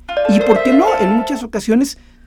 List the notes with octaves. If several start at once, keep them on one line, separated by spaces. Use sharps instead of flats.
F4
D5
A4
A#4 C5
E5
F4
A4 C5